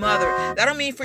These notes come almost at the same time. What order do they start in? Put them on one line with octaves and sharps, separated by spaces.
C5 F#4 D#5